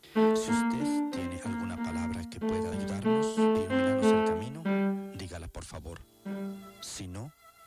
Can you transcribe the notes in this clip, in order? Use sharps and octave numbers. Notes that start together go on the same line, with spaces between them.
A3
A#3
D4
C4
A#3
A#3
A3
G3
A3
A3
C4
A3
G3
G3